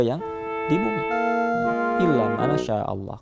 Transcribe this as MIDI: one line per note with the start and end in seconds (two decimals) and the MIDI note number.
0.20 1.54 64
0.20 1.54 69
1.11 2.34 58
1.11 2.49 77
1.65 2.34 56
1.65 2.34 65
2.38 2.62 35
2.38 2.59 63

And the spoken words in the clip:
yang di bumi illa mana Allah